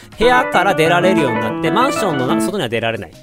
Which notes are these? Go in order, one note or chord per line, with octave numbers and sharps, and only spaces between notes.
E3 B4
A4
D4
B4
E3 F#5
D4
D3 F#5
A3 E4
E3 B4
A4
A3 D4 B4
E3
B3 E4
E3 E5
D5
B3 D4 E5
E3 F#5
A3 E4